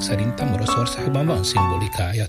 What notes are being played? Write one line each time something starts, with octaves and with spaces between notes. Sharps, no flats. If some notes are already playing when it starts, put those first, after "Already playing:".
Already playing: G2
D4
B3
C#4 C#6 E6
B2
B2
B2 A5 C#6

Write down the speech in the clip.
szerintem Oroszországban van szimbolikája.